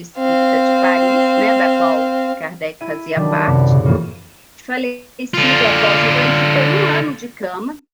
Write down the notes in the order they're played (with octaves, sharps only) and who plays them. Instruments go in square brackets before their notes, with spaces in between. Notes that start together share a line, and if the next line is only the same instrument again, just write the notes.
[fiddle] C4 F5
[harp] E4 E5 G#6 D#7
D#3 F#3 G3 D4
B5 C#7
C2 F#2 C3
A#2 C#3
F2 A2 E3 A#3 E4 C#5
[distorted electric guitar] D3 F4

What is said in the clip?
Espírita de Paris, né, da qual Kardec fazia parte, falecido após. Então, ele ficou um ano de cama,